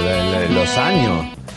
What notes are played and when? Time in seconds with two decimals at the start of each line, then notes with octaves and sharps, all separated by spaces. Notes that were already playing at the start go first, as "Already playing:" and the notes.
Already playing: A3
0.51 B3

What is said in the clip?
Los años.